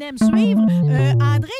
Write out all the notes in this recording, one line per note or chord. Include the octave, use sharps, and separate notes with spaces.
A3
A3
G3
A3
F3
D3
C3
A#2
A2